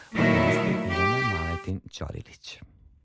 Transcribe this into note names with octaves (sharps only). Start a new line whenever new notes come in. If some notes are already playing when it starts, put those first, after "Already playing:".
A#2 D#3 F#3 A3 E4
G4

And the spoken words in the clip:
Pojedinosti Ivana Maletin Ćorilić.